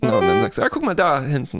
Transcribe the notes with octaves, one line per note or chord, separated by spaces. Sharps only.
A3
C5
G4